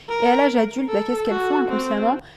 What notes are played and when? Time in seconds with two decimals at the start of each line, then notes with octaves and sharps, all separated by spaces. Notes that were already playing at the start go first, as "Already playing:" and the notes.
0.09 A#4
0.88 A4
1.29 F#4
1.69 C4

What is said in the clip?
Et à l'âge adulte, bah, qu'est-ce qu'elles font inconsciemment?